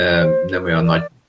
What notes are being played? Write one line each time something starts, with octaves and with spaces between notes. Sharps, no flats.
C5
A#4
D5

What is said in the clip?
nem olyan nagy